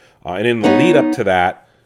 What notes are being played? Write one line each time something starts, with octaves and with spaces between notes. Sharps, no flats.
B3 D#4 C#5 F#5